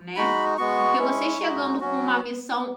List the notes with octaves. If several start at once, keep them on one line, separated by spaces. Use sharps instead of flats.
G#3 D#4 F#4 B5
G#3 B3 F#4 C#6
G#3 C#4 E4
G#3 D#4 F#4
F#3 C#4 F#4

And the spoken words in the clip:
né? Porque você chegando com uma missão